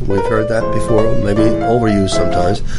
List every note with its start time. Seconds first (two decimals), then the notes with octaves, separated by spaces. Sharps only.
0.10 B4
0.18 A#4
0.25 B4
0.36 D5
0.61 A2 E3 G#3 C5
0.88 D5
0.98 C#5
1.36 A2 E3 G#3 D5
1.61 F5
1.87 E5
2.12 E3 G#3 C4 E5
2.31 F5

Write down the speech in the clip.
We've heard that before, maybe overused sometimes,